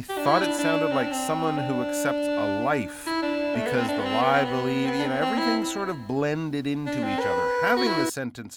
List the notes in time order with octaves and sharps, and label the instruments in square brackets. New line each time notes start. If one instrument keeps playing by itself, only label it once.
[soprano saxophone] G4
D4
E4
D4
D4
C4
D4
C4
D4
E4
D4
A3
B3
C4
D4
B3
C4
B3
C4
B3
C4
B3
D4
C4
C4
E4
D4
C4
B4
F#4
E4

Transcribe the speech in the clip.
thought it sounded like someone who accepts a life because the lie believe, you know, everything sort of blended into each other. Having the sentence